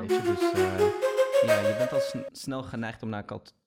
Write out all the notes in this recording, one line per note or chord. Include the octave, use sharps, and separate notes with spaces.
F#4
F4
F4
F#4
G#4
C5
C5
C#5
D#5
C#5
D#5
C#5